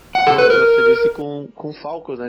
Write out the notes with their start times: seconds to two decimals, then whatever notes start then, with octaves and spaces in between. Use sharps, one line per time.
0.15 F#5
0.27 A4
0.38 B4
0.50 A#4